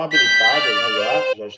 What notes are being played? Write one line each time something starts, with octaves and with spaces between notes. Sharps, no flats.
G6 B6
D5 F6
C5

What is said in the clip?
habilitadas, né, já, já,